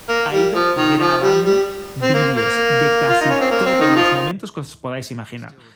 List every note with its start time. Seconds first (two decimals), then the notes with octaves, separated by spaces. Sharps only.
0.09 A#3
0.32 G3
0.55 F3
0.78 D#3
1.00 F3
1.23 G3
1.46 G3
2.03 C4
2.14 A#3
2.37 A#3
3.09 F4
3.20 D#4
3.30 C#4
3.41 C4
3.51 A#3
3.66 C4
3.80 D#3 D#4
3.96 F3 F4